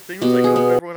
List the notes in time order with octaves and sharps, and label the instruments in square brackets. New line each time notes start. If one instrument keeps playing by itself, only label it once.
[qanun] B2 G4
G#4
B3